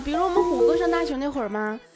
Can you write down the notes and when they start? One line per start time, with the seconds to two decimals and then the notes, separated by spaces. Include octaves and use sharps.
0.14 F5
0.37 F4
0.60 A#4
0.83 F5